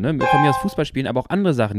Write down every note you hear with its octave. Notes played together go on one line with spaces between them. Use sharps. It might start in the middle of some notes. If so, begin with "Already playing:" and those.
C5 G5 G#5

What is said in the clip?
Ne? Von mir aus Fußball spielen, aber auch andere Sachen.